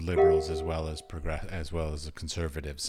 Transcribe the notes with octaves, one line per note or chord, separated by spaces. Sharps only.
G4 A#4 D#5 F5 F#5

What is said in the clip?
liberals as well as progress as well as conservatives.